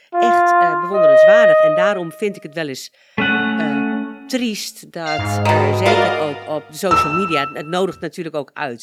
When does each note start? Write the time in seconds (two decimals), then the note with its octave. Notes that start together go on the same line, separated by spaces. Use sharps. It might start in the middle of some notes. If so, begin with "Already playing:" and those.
0.14 F4
0.94 D#5
3.18 A3 C#4 F#5
5.05 F5
5.18 G#2
5.45 B2 D#3
5.86 B2 F#4 A#4 D5 D#5 F5
6.91 E6